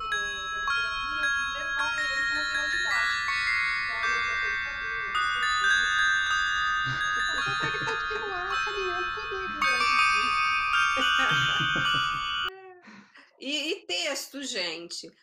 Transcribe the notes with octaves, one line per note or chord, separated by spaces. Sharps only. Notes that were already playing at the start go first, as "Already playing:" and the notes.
Already playing: C#6 E6
G#6
C#6 F6
G#6
C#6 F6 G#6
A#6
A#6
A6
G#6
A6
D6 F#6 B6
G#6
C#6 C#7
C7
D6 G6
D#6 F#6
A6
G6
G#6
G#6
D#6 G6
G#6
A6
C#6 F6 G#6
C#6 E6 G6
C#6 D#6 G6 C#7
D6 D7
D#6 D#7
D#6 F6 G6 F7
F#6 F#7
G6 G7
D6 F#6 G6 F#7